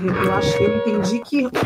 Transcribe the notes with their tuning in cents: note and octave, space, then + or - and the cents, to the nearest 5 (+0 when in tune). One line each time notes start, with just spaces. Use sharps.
A#4 +35 C#5 +5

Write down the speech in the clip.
Eu, acho, eu entendi que